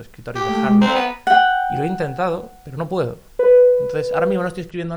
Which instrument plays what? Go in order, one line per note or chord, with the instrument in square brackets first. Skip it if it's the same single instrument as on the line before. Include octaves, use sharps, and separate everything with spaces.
[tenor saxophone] G4
[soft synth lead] A3
G#3
[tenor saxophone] C4 [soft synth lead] A#5
[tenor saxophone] B3
[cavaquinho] F#5 G5
[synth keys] B4